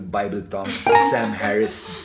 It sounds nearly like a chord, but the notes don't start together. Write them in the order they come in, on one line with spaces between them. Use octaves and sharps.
G5 A#4 G#5 A#5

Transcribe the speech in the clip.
Bible thump Sam Harris